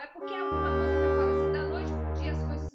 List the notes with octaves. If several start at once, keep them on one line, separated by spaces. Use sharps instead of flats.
C#4 G4
D#2